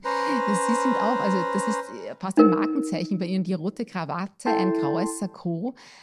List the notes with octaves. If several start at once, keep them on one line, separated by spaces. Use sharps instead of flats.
C#4 B4 C5 A#5
D#4 A#4
E4 A4 G5 A5 C6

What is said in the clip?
Sie sind auch, also das ist fast ein Markenzeichen bei Ihnen, die rote Krawatte, ein graues Sakko.